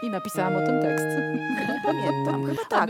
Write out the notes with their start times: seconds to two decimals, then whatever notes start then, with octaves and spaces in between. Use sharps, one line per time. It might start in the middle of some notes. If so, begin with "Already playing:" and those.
Already playing: D#5
0.36 D#3 F5
0.86 G#5
1.35 G#5
1.86 C#3 A#5